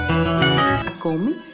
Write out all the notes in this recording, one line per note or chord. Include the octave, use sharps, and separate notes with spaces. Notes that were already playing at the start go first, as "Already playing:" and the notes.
Already playing: F#5
E3
E3
C#3 F#5
C#4 D#5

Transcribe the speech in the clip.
Ακόμη,